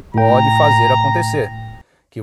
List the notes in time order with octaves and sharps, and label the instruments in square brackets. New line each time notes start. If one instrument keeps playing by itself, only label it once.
[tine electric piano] A2 G5 [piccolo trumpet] A#5